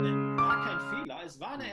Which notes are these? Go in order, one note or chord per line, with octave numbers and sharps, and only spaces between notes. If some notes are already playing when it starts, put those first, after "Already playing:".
Already playing: C#3 G#3
D6
F6